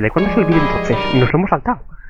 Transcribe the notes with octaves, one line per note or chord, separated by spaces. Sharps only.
F3 G#3 C#5 D5 G#5 D6
E4 G4 G#4 D#5
B2 F#3 G3 D#4 A#4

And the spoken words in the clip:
¿De cuándo es el vídeo entonces? Nos lo hemos saltado.